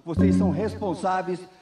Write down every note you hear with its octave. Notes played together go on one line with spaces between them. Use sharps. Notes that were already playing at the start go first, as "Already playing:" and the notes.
F#2 F#3 C#4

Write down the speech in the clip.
Vocês são responsáveis